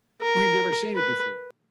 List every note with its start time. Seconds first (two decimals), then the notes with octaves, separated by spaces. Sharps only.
0.22 A#4
0.96 B4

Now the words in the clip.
we've never seen it before.